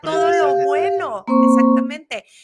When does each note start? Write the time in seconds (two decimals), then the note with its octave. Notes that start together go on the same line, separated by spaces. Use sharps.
0.12 G4 F5
1.28 A#3 C4 C5 C#6